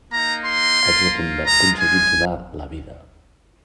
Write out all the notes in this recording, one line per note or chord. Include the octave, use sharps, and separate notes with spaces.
A#3 D#4 A#5
C6
A#3 F4
G#3 F4 A#5
G#5